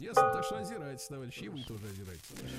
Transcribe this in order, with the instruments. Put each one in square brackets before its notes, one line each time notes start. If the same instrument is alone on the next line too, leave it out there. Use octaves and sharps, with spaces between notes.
[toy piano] A4 C5 G5 C#6 D#6